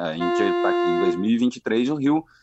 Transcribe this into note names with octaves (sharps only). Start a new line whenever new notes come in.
F4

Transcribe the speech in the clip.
A gente está aqui em 2023 o rio